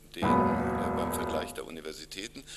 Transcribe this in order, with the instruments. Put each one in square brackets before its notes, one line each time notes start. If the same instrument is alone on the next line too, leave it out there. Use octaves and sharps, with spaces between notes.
[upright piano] E1 C#2 F#2 A#2 B3 B5